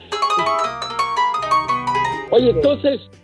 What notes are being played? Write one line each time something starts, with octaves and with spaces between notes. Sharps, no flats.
G#4 E6
C#6
D#6
E4
C#6
E6
A#3 D#6
E6
A#3
C#6
G#4 B5
D#6
D#4
C#6
B3 C#6
B5
G#4
A#5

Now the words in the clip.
Oye, entonces,